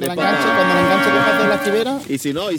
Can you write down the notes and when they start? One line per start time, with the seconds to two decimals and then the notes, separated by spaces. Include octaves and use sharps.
0.20 A#3 C#4 D4 C#5 G5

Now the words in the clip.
tres la enganche, cuando la engancha te Yo- parece la tibera, Y si no, y